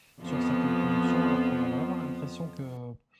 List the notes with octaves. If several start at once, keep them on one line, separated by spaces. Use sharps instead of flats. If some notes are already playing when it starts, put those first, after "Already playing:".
F2 F3 B3